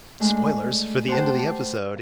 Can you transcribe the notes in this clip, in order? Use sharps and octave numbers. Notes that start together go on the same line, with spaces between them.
G#3 A3 D4
G4 C5 F#5 G5 A5